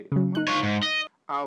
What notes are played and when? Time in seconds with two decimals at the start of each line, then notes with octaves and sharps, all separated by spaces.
0.12 C#3 F#3
0.35 D#4 F#6
0.48 F4 C#5
0.63 G#2
0.83 D#5